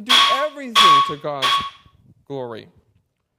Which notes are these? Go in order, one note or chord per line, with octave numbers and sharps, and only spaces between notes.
C#6
C#6
C#6